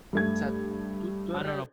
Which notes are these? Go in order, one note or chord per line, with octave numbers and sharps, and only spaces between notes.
G2 A3 G#6